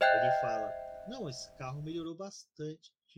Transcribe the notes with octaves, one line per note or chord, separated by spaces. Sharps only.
C5 D#5 E5 G5 F#6 G6